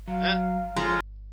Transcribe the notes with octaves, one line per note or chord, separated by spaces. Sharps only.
F#3 F5
F3 G#3 C#4 F4 A4 A#5